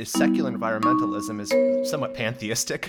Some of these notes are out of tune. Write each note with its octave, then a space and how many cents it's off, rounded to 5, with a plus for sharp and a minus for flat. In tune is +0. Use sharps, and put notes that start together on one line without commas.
G3 +0 B3 +0 E4 -35
D#4 +0 C#6 +0
B3 +0 A#4 +0 C#5 -40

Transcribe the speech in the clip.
Is secular environmentalism is somewhat pantheistic.